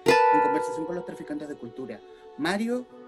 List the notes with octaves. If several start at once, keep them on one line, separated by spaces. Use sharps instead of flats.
A#4 B4 A5